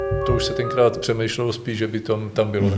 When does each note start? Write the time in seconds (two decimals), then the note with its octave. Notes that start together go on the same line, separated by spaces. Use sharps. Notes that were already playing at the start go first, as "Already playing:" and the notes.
Already playing: G4 C#5
0.21 C#6
0.62 D#6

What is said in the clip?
to už se tenkrát přemýšlelo spíš, že by tam, tam bylo mm-hmm.